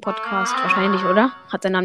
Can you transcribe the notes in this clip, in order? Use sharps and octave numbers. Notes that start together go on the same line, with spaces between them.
A3
A#3
B3
C4
F#3
F3
F#3
F3
F#3